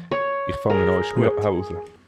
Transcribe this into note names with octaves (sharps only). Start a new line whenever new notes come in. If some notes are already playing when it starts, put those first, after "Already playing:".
C#5
G#4 A#4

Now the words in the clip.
Ich fange an, ist gut. Ja, hau raus.